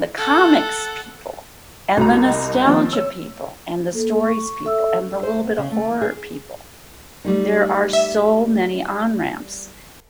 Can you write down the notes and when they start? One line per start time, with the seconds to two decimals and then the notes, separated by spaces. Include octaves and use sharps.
0.18 A4 F#5
1.97 C2 F#4 A#5
2.25 D#5
2.65 D#3 F3 A#3 C4
2.93 C#5 E6
3.93 A#3 A4
4.23 C#6
4.65 A4 E5 E6
5.23 C5
5.44 B3
5.58 C#3
5.71 A3
5.87 E3
6.01 G#4
7.25 G3 A3 D#4
7.93 E5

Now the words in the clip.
the comics people and the nostalgia people and the stories people and the little bit of horror people there are so many on ramps.